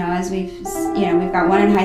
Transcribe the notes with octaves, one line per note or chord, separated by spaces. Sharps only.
F4
G4
E4
G4
F4
G4
F4
G4
F4
E4